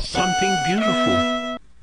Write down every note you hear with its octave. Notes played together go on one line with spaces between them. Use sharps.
F#5
B3 E5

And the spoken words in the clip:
something beautiful.